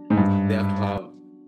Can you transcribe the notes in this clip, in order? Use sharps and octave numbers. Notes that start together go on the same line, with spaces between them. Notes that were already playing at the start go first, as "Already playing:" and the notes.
G#2
G2